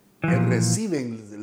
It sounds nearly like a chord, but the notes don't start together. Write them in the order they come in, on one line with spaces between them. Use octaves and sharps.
E3 F3 A#2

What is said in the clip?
eh, reciben